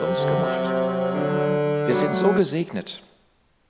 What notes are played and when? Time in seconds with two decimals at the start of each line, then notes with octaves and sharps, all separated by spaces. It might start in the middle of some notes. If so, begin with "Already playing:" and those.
Already playing: C3
0.13 D3
0.38 F#3
1.14 D3
1.89 F#3 G3
2.08 A3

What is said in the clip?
uns gemacht. Wir sind so gesegnet.